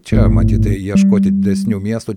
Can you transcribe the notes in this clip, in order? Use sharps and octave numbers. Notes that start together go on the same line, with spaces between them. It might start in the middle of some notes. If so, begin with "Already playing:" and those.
G1 A2
G3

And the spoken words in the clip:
čia, matyti, ieškoti didesnių miestų,